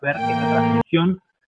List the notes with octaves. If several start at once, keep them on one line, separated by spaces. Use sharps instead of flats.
A2 E3 A#3 G5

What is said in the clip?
ver esta transmisión